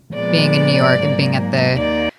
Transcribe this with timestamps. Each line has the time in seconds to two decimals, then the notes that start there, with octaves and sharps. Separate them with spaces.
0.14 A#2 F3 G#3 B3 D5
0.95 G#2 F#3 A#3
1.77 D#2 D#3 A#3 D5